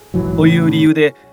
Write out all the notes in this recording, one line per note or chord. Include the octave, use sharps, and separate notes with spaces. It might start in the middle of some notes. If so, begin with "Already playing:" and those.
A#1 G#2 E3 F#3
A2 C#3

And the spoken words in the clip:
という理由で